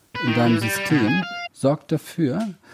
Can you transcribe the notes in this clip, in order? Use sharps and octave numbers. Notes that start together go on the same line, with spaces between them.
B4
D#3
E3
G3
G3
B2
G#4
F5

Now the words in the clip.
in deinem System sorgt dafür,